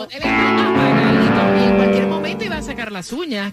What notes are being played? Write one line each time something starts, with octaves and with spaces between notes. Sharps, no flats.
A2 C#4
F#4
F#4
G#2 C#3
E2 A3
F2
D2
F#2
G2 A#2
G3
A#3